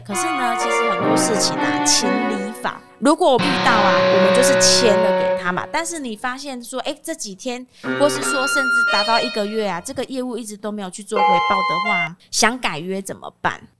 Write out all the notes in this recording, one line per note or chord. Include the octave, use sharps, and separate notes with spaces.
F4 F#5 B5 C#6 D#6
A#4 C#5 D5 F5
C3 D#3 F3 F#3 C4 D#4
D4 F#4
B3 C#4 F#4
F#3 C5
C3
F6
D#5
B4 G#5 C6
F5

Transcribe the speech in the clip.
可是呢，其实很多事情啊，情理法，如果遇到啊，我们就是签了给他嘛。但是你发现说，哎，这几天，或是说甚至达到一个月啊，这个业务一直都没有去做回报的话，想改约怎么办？